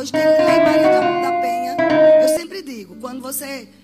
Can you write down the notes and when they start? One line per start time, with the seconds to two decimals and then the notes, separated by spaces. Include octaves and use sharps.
0.14 D#4
0.39 F4
0.48 E4
0.66 D#4
0.84 F#4
1.02 F4
1.78 E4
1.90 D#4